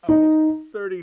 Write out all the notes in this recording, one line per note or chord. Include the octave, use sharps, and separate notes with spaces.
D#4